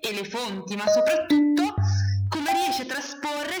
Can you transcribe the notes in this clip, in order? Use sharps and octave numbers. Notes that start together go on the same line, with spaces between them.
D#5
D4
G2
G5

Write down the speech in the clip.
e le fonti, ma soprattutto come riesci a trasporre